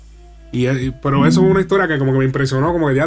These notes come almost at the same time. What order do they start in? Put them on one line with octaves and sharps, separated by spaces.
F3 B3 E3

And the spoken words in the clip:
Y, eh, pero eso es una historia que como que me impresionó, como que ya